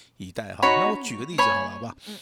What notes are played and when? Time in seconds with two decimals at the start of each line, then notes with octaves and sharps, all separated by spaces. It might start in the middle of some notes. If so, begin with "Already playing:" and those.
0.62 D#4 F#4 C#5 B5
1.38 C#5 G#5 B5